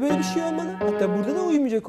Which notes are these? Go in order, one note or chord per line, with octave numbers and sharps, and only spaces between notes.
F#3
G#3